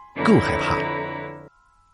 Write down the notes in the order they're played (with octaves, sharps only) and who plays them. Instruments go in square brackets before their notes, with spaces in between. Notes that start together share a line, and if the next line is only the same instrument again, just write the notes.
[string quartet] F2 D3 E4 B4 C#5 A#5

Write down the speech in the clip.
更害怕了。